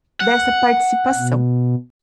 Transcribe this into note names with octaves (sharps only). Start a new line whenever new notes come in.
F#5
B2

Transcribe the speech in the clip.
dessa participação.